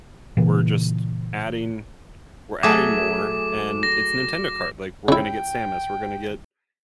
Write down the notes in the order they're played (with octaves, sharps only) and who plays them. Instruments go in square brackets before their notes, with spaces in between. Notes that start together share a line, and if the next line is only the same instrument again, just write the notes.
[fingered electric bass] A#2 C#3 E3
[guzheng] F#3 A3 [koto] G#4 [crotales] D6
[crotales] A#6
[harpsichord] C#3 E4 [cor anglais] G5